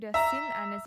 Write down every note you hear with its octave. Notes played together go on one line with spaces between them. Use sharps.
E5 A#5